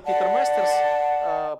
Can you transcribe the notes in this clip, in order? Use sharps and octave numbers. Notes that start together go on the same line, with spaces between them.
D5 F#5 A5